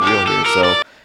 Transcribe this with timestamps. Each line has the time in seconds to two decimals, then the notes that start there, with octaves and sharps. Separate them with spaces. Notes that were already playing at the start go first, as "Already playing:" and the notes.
Already playing: D6
0.08 G4
0.27 A4
0.46 A#4
0.65 D5